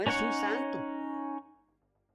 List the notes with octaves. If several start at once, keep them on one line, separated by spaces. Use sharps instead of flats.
C#4 D#4 C#5 F#5 C#6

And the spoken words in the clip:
eres un santo.